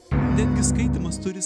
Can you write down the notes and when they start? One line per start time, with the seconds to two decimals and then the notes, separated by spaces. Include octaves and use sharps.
0.11 C#2 G2 B3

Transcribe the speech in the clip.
Netgi skaitimas turi